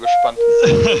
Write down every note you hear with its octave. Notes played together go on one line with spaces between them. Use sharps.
F5
A#4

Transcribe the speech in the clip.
gespannt.